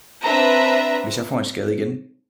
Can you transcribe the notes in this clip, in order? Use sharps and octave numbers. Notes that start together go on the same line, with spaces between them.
C4 D4 B4 E5 A#5